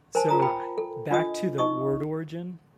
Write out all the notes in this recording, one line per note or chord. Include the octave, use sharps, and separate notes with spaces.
A#4 C5 G#5 A5
F4 A#5 D#6
G5 B5
A4
D4 F4 D#5 D#6
D#4 D#5 C#6 D#6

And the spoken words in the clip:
So Ah. back to the word origin,